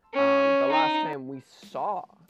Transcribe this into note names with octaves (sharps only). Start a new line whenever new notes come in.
C#4
D#4